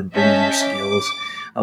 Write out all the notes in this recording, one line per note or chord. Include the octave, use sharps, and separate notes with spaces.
C#4 D#5 E5 A5 G6 B6
D6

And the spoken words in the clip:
and bringing their skills. Uh,